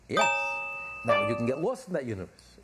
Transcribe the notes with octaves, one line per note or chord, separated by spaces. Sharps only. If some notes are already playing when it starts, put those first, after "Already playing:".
C#5 G#5 A#5 D#6 E7
D5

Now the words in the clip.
Yes. Now, you can get lost in that universe.